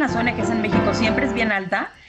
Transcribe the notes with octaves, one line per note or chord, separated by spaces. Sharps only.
G1 F2 F3
A2 G3 F4
A1 G2 F3 A3 C4
C2 C3 G3